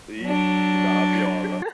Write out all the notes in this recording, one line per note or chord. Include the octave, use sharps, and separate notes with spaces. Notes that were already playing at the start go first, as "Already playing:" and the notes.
F#3 D4